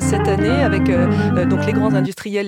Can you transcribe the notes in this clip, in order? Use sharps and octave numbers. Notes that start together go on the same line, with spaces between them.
F2 D3 C4
G4
G#4
G4
D#4
F2 C3 D#3 F4
D#4
C4
G2 D#3 B3
G#3
G#3
B3
G2 D3 C4
D4
C4
D3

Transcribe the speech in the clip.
cette année, avec donc les grands industriels,